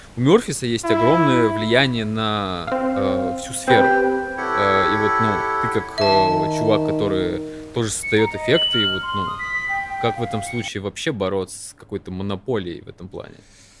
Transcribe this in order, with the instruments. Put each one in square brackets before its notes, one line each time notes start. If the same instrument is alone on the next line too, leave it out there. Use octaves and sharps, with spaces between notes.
[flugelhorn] E4
[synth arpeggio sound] C4 F5
[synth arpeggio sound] C4 G4 B4 [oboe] G5
[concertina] E4 G4 A4 C#5 F#5
[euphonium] D#3 [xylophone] E5 A5
[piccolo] C#7
A#5
D#5
F#7
F6
C6
D#6
B6
G5
G5
F5
C#7